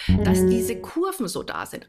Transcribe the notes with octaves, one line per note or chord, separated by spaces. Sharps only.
F#2
G#3
F#3